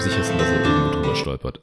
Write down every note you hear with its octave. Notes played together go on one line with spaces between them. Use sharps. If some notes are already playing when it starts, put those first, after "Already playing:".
Already playing: A2 C4
A3
F3 A3
C4
D3 D4
G3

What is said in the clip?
sichersten, dass er irgendwo drüber stolpert.